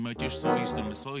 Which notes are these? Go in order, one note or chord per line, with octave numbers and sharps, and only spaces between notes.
D#2
D#3 F#3 B3
D#2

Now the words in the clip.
majú tiež svoju históriu, svoju